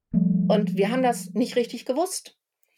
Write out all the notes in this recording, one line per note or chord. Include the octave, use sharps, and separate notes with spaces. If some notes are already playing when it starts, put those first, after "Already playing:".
F3 G3 A3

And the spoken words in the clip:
Und wir haben das nicht richtig gewusst.